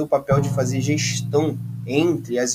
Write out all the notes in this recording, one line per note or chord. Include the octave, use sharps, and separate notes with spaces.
A#2 C#3 F3